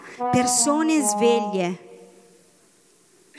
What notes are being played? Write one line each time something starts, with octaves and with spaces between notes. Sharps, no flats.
B3
A#3
G#3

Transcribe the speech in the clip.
persone sveglie